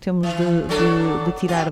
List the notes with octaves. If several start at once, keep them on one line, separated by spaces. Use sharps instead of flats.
E3
F#3 D4 A4
B2 F4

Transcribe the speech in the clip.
temos de, de, de tirar